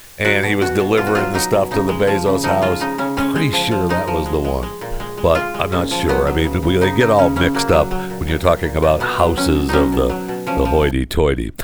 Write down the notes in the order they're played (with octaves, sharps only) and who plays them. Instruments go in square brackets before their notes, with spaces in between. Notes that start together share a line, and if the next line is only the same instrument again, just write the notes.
[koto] F#3 F#4
B2
B2 F#4
B2
B2 F4
F#4
F#3 F4
F#3 D#4
B2
C#3 D#4
G#3
F3
C#3
F3 D#4
G#3 F4
C#3 D#4
C#3 C#4
G#3 C#4
G#3
F3
F3
G#3 D#4
F3
G#3
G#3
G#3
A#2
G#3
G#3
G#3 F4
G#3
A#2 C#4
F3
F#3 B3
F#3
C#3
C#3
C#3 D#4
C#3 D#4
C#3 C#4
C#3 C#4
F#3 A#3
F#3
F#3
A#2
A#2
A#2
A#2
A#2
B2 B3
F#3
F#3 C#4
B2
F#3 C#4 D#4
B2
F#3
B2
F3 C#4
F3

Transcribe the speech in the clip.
and he was delivering the stuff to the Bezos house. Pretty sure that was the one, but I'm not sure. I mean, we they get all mixed up when you're talking about houses of the the hoity toity.